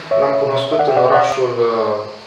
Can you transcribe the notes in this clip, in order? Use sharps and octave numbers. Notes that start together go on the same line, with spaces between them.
C#5 E5
B2
E5
D5 F#5
E5 G5
D5 F#5
E5 G5
B2 D5 F#5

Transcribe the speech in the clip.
l-am cunoscut în orașul uh,